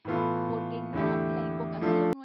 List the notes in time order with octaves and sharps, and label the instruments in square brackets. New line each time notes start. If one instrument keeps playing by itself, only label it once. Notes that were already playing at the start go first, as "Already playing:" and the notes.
[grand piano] A2 E3 B3 F4 A4
E2 D3 A3 E4 G4
F3 A3 D4 F4 A4